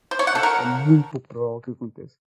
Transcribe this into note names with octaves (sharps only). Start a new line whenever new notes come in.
C5
C#5
F#5
A4
A#4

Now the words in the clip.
isso é muito pouco provável que aconteça.